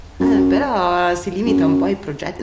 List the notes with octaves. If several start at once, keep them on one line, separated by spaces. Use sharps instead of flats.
F#2
F#2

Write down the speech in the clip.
Eh, però si limita un po' ai progetti.